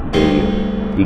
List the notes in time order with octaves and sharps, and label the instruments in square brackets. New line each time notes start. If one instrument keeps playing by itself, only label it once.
[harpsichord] D2 G2 D#4 C6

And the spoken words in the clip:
de Dios. Y